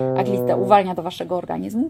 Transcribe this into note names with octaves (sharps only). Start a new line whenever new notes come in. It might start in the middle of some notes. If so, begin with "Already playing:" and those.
Already playing: C3
B2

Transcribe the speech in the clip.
a glista uwalnia do waszego organizmu.